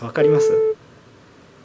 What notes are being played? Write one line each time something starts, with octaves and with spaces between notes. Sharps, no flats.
A4